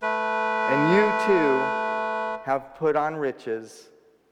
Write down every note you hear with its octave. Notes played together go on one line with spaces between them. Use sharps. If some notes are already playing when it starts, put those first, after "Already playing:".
A3 B4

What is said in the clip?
And you too have put on riches.